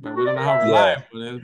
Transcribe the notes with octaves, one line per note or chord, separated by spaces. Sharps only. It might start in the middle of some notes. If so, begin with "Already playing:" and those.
D4
F#4
D5
A#4
E5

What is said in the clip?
But we don't know how yeah. reliable it is.